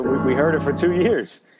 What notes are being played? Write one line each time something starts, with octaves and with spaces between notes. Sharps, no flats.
G2 E3 A3 C#4